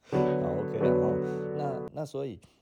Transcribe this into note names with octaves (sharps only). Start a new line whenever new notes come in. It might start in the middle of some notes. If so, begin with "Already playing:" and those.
D3 F#3 B3 F#4 B4
D3 F#3 B3 F#4 B4